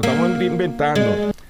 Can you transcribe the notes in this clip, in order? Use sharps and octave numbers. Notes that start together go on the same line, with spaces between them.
A#3
G#3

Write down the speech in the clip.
estamos inventando.